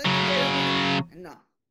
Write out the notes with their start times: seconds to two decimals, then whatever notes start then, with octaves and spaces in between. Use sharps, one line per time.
0.05 C#3 F#3